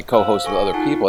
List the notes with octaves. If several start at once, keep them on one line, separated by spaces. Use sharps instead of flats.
C5 F5 E6
G#4 A4 G#5 C#6
D#4 F4 F#5 A5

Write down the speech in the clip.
co-host with other people.